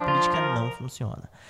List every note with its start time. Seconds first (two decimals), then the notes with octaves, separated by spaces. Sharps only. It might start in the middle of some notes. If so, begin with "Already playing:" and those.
Already playing: F3 D4
0.08 F4
0.34 A#4